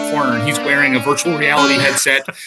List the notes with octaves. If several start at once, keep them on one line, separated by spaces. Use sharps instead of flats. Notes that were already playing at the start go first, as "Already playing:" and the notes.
Already playing: A3 D4
A#3
B3
C4
C#4
A#3
A3
G3 C#4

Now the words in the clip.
corner, and he's wearing a virtual reality headset,